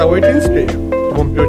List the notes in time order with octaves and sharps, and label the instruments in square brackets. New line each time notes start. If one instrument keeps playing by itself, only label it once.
[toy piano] D5